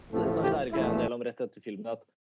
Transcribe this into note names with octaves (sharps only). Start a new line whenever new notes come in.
A1 A2 F3 A3 A4
G4
A#1 A2 E3 A3 E4